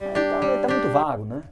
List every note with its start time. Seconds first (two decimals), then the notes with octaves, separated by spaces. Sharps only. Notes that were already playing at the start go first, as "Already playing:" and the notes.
Already playing: G3
0.15 D4 G4
0.42 G3
0.68 D4 G4